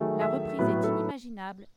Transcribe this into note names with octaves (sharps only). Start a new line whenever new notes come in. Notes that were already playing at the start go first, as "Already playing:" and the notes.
Already playing: D#3 F#3 A3 G#4
E5
A2 F#3 B3 B4
A4